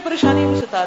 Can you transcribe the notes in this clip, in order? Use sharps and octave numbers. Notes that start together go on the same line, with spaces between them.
G2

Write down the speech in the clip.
پریشانی بھی ستا